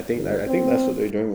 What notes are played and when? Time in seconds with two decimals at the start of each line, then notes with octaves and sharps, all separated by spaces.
0.16 G1
0.48 C4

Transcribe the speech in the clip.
think I think that's what they're doing